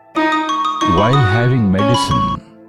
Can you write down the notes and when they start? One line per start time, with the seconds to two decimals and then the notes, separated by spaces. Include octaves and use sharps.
0.16 D#4 D#6
0.32 D#6
0.49 C#6
0.65 D#6
0.81 D#4 C#6
0.98 B5
1.13 F#4 D#6
1.78 C#4 C#6
1.94 B5
2.11 C#6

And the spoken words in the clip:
While having medicine,